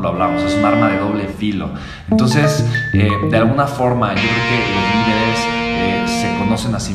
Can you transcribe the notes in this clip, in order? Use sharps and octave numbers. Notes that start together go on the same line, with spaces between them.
D4
A3
A5
D#5
A#2
A6
G2
C#6
D#3
A2
A#3 F4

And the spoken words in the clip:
Lo hablamos, es un arma de doble filo. Entonces, eh, de alguna forma, yo creo que los líderes eh, se conocen a sí